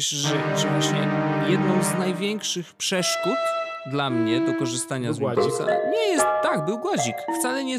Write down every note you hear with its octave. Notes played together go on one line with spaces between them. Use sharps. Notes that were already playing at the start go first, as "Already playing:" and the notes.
D3 D#3 G3 D#4
E5
E4
F4 F#4 G#4 A#4 F5
D#5 F5
F#4 B4 D#5 G#5 D6
D5 F5 F#5
E4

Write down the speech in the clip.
się, że, że właśnie jedną z największych przeszkód dla mnie do korzystania był z Windowsa gładzik. nie jest, tak, był głazik. Wcale nie